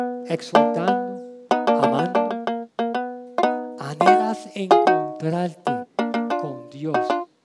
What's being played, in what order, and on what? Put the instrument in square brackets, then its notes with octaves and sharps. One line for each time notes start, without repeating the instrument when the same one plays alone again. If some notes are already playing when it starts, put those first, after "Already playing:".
Already playing: [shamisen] B3
A#3 D4
B3
B3 D#4
A#3 D4
A#3 D4
B3
A#3 D4
A#3
A#3
A#3
B3
F4
B3 D#4
F4
D#4 F#4
F4 G#4
D#4 F#4
B3
A#3 D4
A#3 D4
D4 F4
D#4 F#4
D4 F4